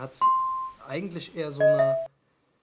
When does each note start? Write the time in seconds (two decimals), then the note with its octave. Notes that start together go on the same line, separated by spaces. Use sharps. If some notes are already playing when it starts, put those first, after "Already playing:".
0.21 C6
1.60 D#5
1.79 E5